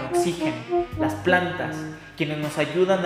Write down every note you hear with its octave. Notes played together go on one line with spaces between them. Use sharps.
F4
D#4
F4
D#4
C4
D#3